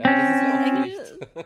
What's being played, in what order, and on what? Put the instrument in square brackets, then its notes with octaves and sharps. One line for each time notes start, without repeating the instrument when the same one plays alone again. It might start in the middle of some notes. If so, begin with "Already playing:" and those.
[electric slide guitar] C4 C#4